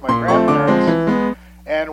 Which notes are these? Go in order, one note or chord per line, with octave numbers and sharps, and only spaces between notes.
A#2 C6
F3 A3 C4 C#6
D3 D6
F3 G#3 C4
E3
G#3 B3